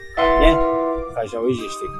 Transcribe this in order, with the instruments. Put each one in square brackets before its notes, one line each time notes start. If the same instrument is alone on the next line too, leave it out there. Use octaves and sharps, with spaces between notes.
[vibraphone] E4 B4 [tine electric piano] E5 F#5 C6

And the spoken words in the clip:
間ね、会社を維持してい